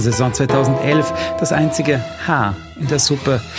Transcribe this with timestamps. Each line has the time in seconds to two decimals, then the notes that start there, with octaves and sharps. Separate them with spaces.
0.12 B4 G5
0.49 C#3 E3 F3 E5
0.92 C4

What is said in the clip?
Saison 2011 das einzige Haar in der Suppe.